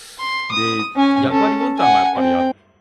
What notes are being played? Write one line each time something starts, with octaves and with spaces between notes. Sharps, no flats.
C6
D#6
C#4 G#5
C#4 A4
F#5 G#5
C4 G5